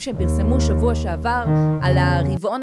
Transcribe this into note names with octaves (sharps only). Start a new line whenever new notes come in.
D#2
D#3
E2 C#3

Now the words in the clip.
שהם פרסמו שבוע שעבר על הרבעון